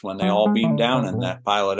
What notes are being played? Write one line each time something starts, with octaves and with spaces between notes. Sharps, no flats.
F#3
G#3
E3
D3
C#3
A2
B2